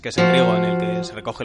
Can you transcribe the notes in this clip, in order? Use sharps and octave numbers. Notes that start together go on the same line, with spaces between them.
F3 F#4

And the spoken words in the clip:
que es en griego en el que se recoge